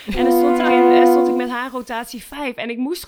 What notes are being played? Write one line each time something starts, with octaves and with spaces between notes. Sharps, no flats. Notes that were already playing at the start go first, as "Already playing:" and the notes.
B3 F4